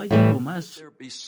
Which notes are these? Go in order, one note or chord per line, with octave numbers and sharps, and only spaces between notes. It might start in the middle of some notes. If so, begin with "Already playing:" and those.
A2 E3 G3